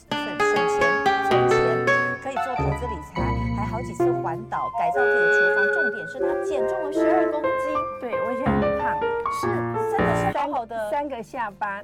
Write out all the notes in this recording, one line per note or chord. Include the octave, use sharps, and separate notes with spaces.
D4
G#4
C#4
C#5
G4
B2
A4
C#5
F5 F#5 A5 E6
D2 C#3 D#5 A5 D7
B5
C2 A#2 F3 B5 C#7
C3 F4
C6
F5 A#5
G#4 C#5 F#6
F4 G4 C5 C#5
G4 C5 D#5 A#5
E4 F4 A4 D#5
C5
D6
C5
C#2
D5
A5
A#4
C#6
A#2
A4
A#1